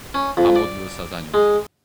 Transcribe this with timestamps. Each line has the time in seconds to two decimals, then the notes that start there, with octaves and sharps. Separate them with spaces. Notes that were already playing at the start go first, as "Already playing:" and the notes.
0.14 C#4
0.37 F2
0.56 D5
1.34 G#3